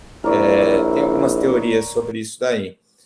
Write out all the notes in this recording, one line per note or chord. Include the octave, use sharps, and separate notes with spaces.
A#1 E4 A#4 C#5 D5